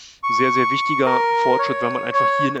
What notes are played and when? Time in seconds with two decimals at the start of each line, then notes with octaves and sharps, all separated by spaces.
0.23 C#6
1.06 A#4
1.59 C#5
2.14 C#5